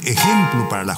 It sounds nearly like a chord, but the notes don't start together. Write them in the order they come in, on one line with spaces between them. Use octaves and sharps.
G#4 F4 A#4